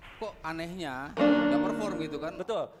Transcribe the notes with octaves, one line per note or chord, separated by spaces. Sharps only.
D#3 F#3 A#3 D4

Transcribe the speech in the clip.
kok anehnya nggak perform gitu kan Betul.